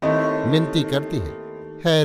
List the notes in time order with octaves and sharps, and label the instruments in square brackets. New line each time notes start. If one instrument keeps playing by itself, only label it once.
[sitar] D#2 A3 [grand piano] C4 E4 D#5